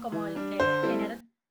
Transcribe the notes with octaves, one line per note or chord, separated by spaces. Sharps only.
E3
G3 D4
D3 C5
G3 C4 E4 A4